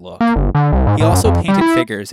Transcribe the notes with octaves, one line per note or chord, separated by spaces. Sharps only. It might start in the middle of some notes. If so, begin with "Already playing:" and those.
A#3
G1
D3
C2
G#2
A2
F#2
F2
G3
E4